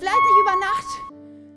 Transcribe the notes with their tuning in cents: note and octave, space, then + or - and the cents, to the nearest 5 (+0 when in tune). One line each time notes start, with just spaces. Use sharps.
C#6 -15